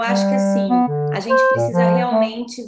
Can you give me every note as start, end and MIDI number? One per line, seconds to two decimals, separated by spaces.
0.07 0.64 55
0.70 0.85 59
0.88 1.14 50
1.30 1.54 72
1.56 1.66 46
1.72 2.00 53
2.11 2.24 57